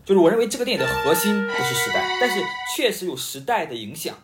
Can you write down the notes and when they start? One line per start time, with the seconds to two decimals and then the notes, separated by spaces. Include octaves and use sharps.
0.77 A#4 A5
1.51 F#5 B5
1.92 F#4